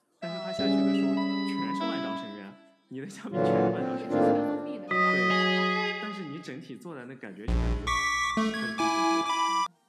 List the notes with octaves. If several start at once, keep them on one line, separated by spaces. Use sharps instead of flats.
E5
G3 C#4 G#4 E5
B5
E4
A#2 D3 E3 F#3 F4
C4
A2 D#3 A#3 C4 D4 F4
D4
F#3 D#5 D#6 B6
G#4
A#1
C#6 D6 B6
A3
G#6
E4 G#5 D6
B5 D6